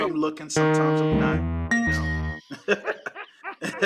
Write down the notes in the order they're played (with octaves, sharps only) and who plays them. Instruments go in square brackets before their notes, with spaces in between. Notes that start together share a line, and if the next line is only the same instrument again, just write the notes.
[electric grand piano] D#3
[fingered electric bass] C#2 G3 A3
E2
[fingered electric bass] A#3 [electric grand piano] A#6
[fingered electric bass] D#2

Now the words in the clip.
I'm looking, sometimes I'm not. You know.